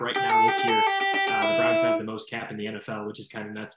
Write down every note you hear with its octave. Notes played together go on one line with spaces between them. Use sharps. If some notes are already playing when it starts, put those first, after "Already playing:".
G4
A4
G4
G4
A4
G4
G4
G4
G4
E4